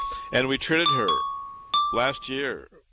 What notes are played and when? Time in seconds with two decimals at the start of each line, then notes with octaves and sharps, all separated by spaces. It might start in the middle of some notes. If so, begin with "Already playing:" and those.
Already playing: C#6
0.86 D6
1.08 C#6
1.74 D6